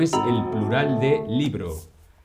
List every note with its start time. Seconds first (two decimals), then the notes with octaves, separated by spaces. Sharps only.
0.13 G#1 D#4 A#5 B5 E6
0.49 A3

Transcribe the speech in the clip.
es el plural de libro?